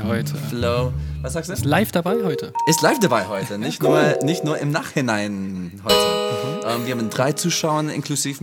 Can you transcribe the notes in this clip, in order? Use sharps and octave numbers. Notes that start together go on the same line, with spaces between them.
G2 G3 G#3
D3
F#2 F3
F2 C#3
D2
G2 B2 B3 D4
G4 A#4
A#5
F#4 G4 A#4 C5 E5 F#5
G#3 B4 C#6